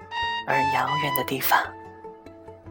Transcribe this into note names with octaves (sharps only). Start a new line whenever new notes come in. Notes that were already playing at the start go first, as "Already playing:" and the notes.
A#5
A5
B5